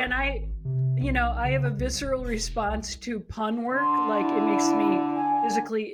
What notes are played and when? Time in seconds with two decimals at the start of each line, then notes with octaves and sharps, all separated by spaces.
0.06 G#1
0.65 C3
1.02 B1
1.44 C#3
1.78 C2
2.02 D1
2.20 E1
2.67 C2
3.74 D3 C6
4.18 E4
5.16 G#5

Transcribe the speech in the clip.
and i you know i have a visceral response to pun work like it makes me physically